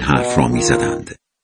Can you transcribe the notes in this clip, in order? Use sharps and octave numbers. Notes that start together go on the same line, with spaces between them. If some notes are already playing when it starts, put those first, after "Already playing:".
B2
D#3 F4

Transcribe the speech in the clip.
حرف را می‌زدند